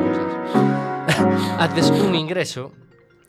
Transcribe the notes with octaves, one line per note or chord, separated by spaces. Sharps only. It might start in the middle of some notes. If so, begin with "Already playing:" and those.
Already playing: F#2 E3 B3 D#4
C#3 G#3 C#4 F#4
G#2 F#3 C#4
F#2 C#3 F#3 A#3 D#4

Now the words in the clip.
cosas. Haces un ingreso,